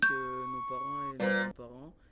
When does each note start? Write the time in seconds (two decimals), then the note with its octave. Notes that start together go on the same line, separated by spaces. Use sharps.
0.03 C#6 G6
1.20 A#2 G3 B4 C5